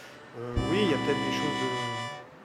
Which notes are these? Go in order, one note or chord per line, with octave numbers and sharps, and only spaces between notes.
C2 A#2 F#4 D5 B5